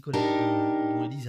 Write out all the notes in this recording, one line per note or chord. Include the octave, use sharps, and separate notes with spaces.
D4 D#4 G4 A#4